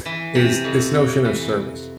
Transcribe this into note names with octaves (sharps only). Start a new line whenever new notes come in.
E3
C3
F2
F2
E3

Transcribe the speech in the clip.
is this notion of service.